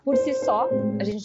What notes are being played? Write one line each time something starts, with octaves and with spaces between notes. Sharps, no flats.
C5
C5
A2 G#3 C4 C5